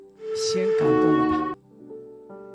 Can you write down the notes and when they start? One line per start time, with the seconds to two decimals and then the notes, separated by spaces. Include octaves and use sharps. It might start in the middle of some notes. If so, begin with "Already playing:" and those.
0.18 A4
0.81 D#2 F#4